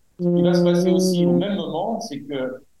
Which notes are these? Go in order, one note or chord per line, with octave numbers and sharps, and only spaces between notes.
F3
F#3
F3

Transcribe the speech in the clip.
ce qui va se passer aussi au même moment, c'est que